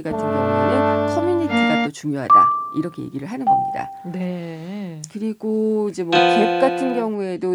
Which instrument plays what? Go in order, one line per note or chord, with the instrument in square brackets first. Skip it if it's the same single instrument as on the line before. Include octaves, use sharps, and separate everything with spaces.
[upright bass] G2 [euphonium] A3 [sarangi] D4
[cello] A#3 F5
[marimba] D6
G5
[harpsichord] F3 B3